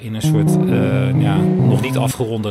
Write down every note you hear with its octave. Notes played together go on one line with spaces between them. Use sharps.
D#3
F#3
C3
C3
D#3
F#3
C3
C3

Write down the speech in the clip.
in een soort ja, nog niet afgeronde